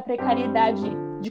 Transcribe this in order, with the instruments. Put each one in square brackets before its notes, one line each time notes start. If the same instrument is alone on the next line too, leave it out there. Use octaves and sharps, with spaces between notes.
[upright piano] G2 G3 C4 G4
D3 F3 D4